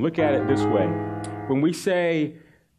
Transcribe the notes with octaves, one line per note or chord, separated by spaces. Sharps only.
G#2 F4
G4
G#2
G#4
E3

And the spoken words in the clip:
Look at it this way. When we say,